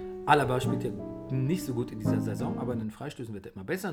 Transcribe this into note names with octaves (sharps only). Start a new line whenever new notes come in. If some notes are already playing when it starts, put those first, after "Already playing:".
Already playing: G3 F#4
A4
G#4
G4
A#2 F#3 A#3 D4 G#4
E4
D#4
D4
D4
A2 E3 G#3 C4 D#4
A#3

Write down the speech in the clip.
Alaba spielt ja nicht so gut in dieser Saison, aber in den Freistößen wird er immer besser.